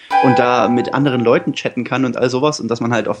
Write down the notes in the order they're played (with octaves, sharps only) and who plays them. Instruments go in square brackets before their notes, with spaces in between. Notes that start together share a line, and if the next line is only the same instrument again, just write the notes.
[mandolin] B4 G5 G#5